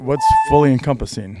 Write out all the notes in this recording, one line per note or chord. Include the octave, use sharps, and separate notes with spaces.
A5